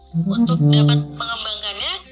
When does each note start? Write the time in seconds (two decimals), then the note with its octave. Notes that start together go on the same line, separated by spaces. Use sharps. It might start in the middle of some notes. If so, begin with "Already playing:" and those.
0.14 E3
0.25 G3
0.36 A#3
0.47 E3
0.58 D3